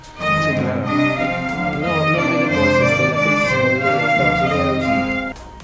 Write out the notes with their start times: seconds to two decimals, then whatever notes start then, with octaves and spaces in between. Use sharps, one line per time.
0.17 F2 D#3 G#3 D#5
0.50 G2 D3 G#3 C4
0.83 C3 G3 D4 D#5
1.17 C3 F3 C4 F5
1.50 D2 D3 F3
1.82 F2 D#3 A#3 D#5
2.15 C3 F3 A#3 D4 D5
2.48 F2 C3 F3 G#3 D4 C5
2.81 G#2 D#3 A#3 D5
3.14 A#2 G#3 D4 D5
3.47 G#2 F3 C4 C5
3.80 D#2 D#3 A#3 D4 F5
4.13 D2 D3 F3 A#3
4.46 F2 D#3 G3 C4 D#5
4.79 A#2 G#3 C4 F5